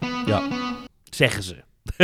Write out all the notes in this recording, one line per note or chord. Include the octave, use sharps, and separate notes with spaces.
B3
C#4
B3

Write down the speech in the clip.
Ja. Zeggen ze.